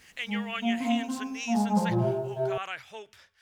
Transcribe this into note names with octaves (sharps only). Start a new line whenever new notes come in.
G#3
A#3
C4
A#3
C4
A#3
G#3
G#3
F3
A#2
C3
C3